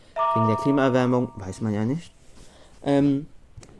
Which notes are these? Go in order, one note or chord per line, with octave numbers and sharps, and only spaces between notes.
E5 A#5 D6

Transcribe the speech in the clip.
Wegen der Klimaerwärmung, weiß man ja nicht. Ähm,